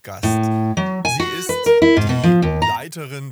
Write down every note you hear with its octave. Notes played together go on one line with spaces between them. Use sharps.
A2
F#3
G#5
F#4
B4
A#4
E4
G#2
B2
F3
D#2
A#5